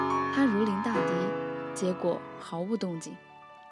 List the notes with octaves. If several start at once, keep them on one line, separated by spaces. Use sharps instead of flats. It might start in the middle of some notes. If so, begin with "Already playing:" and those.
Already playing: F#2 C#3 F#3 D6
C#6
C#3 E3 B3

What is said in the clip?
他如临大敌，结果毫无动静。